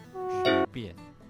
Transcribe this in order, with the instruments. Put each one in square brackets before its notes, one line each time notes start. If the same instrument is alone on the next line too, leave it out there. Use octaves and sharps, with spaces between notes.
[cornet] F#4
[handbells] C#4 E4 G#4 C5 E5